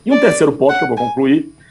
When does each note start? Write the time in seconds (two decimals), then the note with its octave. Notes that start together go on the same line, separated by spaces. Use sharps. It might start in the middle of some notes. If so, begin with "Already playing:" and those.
0.12 D5
0.69 F#5
0.97 G#5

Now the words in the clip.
E um terceiro ponto que eu vou concluir